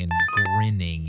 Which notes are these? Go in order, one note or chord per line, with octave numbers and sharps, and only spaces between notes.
A5
A6
D#6
A6
A5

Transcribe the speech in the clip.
and grinning